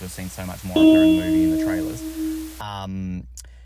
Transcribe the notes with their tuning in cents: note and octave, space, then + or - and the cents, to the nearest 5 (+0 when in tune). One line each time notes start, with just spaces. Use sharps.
D#4 +30